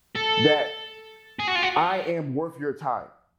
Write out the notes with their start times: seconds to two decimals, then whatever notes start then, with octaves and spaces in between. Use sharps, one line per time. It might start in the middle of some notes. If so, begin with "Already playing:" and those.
0.16 A4
1.39 G#4
1.47 F#4
1.55 F4
1.62 F#4